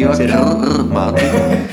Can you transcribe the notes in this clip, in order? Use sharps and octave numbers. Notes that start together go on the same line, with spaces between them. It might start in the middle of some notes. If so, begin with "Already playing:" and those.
E2 D5
A3
E5
A3
E2
E2 D5
E2 C#5
E2 C#5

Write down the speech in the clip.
Georg. R. Martin.